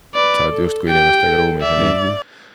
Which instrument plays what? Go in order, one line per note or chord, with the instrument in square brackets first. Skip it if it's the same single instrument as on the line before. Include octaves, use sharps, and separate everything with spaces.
[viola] B4 [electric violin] D5
[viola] A4
[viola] G4 [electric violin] G5
[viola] A4
[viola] D5 [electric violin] E5